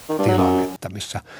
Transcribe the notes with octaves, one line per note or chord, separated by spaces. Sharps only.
D#3
G2
F#3
F#2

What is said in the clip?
tilannetta, missä,